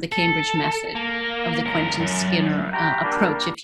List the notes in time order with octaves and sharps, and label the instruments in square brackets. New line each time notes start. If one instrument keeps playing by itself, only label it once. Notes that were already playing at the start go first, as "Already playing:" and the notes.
[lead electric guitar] A4
A#3
C#2 A#4
F#2
[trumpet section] F#4 G4 G5 A#5 B5
G3 A#3 D4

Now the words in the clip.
the Cambridge method of the Quentin Skinner uh, approach, if